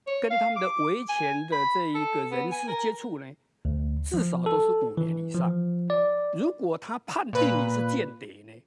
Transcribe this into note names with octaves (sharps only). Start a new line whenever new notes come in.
C#5
F5
D6
G#5
B5
A4
B3
G#5
A#4
D2
F3
A4
E3
F3
D5
A#2 B4